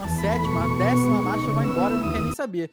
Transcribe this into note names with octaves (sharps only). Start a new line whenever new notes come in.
E2 A5
B5
A3
B5
B2 C#6
B2
B3
G#3
D#4
C#3
B3 E6
E4
D#2 D#6